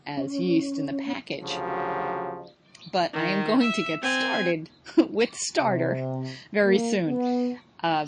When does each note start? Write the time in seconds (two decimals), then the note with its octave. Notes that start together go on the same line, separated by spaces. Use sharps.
0.17 C#4
1.42 D2 C#3 F3 F#3 G4
3.13 D#3
3.61 E5
4.02 C4 G#5
5.59 C3
6.62 A#3
7.06 B3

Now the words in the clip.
as yeast in the package but I am going to get started with starter very soon. Uh,